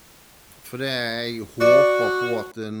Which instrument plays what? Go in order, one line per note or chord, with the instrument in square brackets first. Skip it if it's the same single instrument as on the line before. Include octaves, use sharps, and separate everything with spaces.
[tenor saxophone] F#4 [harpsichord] D5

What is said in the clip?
For det jeg håper på at